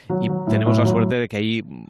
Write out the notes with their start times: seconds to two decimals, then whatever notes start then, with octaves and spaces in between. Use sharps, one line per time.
0.09 F#3
0.29 F#3
0.47 A2
0.66 A2
0.85 F#3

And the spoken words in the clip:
y tenemos la suerte de que hay